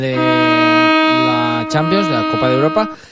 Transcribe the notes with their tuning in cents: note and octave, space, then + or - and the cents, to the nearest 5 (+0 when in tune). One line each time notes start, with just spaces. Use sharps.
D#4 +25
D#4 +15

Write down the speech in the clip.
de la Champions, de la Copa de Europa,